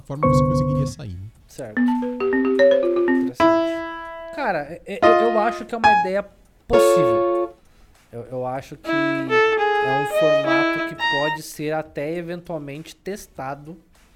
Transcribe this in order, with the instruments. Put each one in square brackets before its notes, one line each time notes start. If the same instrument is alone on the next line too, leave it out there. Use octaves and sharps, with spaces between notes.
[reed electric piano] C2 G2 D3 B3 C5 C#6
[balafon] B3
A5
B4
G4
C4
G4
C#5
C5
F4
F4
C4
[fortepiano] E4
F4 D#5
G#5
[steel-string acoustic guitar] F4 A4 C#5
[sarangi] E4
A4
G#4
D#5
E4
A#5